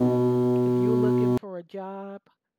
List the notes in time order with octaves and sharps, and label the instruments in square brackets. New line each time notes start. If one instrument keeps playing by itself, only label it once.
[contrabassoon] B2